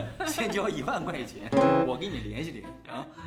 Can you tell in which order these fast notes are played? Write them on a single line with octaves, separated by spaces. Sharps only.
C#3 C4 E3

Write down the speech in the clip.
先交一万块钱，我给你联系联系啊。